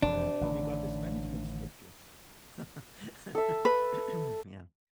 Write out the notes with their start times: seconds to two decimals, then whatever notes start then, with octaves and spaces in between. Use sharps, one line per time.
0.02 E1 F2 E3 D4
0.41 A1 D3 D#3
3.35 A4 E5
3.65 B4